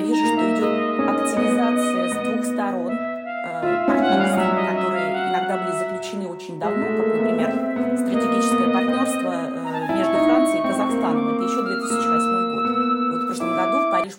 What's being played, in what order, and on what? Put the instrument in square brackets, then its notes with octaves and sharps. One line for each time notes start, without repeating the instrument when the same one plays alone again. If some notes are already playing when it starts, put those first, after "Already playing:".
Already playing: [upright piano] D#4
[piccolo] A#5
[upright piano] A#3
[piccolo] E5
[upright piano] G#3 [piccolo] D#5
[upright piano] C#4
B3
B3
[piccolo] E5
F5
[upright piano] F4 [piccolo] E5
[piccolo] E5
[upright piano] C#4
[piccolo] F#5
[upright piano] G3
[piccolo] F5
D#5
[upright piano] F#3 [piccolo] E5
[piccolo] D#5
E5
F5
F#5
E5
[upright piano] G#3 [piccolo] E5
[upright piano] A3
A#3
B3
C4
B3
[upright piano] A#3 [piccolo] D#5
[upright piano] B3
C4
[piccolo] A#5
A5
G#5
[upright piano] E4 [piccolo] A5
[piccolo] C#6
[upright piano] D#4
C4
A#3
[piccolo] D6
E6
F6
D#6
[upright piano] A#3 [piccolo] E6
[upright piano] B3
[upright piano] E4 [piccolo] D6